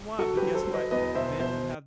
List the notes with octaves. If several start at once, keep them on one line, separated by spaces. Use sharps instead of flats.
F#3 F#4 A4
G4 B4
F#3
A4 C5
F#3
B4 D#5
E2 B4 D#5
B2 C5 E5
B2 C5 E5